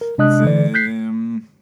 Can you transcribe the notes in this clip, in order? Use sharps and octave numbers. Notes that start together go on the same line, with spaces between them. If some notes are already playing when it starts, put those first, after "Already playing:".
A#4
C3 G#3 D4 D#5 D#6 F#6
D3 E3 D5
F#6 G6 B6 C7